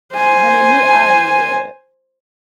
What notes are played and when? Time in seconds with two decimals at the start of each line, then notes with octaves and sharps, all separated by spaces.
0.14 C5 G#5